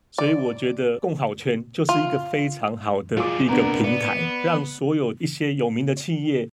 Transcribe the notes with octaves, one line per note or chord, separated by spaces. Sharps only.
D5
F4
G3 F4 G#4 D6
C3 A#3 B3 D4 A#4
B3 D5